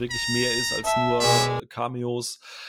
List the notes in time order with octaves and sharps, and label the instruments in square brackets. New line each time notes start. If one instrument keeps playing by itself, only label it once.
[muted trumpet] A#5
[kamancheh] E5 A5
[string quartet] B2 G#3 [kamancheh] D5 G#5 [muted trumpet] E5